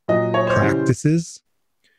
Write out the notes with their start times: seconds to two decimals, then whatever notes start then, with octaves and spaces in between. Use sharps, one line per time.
0.08 A#2 F#3 D#5
0.34 C#5
0.47 C5
0.60 C#3 E3 G3